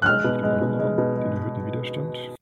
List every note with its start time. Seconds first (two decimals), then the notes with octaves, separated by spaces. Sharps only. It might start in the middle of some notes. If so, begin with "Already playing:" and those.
0.02 F#6
0.06 G#3 F6
0.24 B2
0.43 G#3
0.61 B2
0.79 G#3
0.98 B2
1.16 G#3